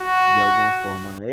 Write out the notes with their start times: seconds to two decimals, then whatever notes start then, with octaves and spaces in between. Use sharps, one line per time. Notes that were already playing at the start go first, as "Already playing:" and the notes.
Already playing: F#4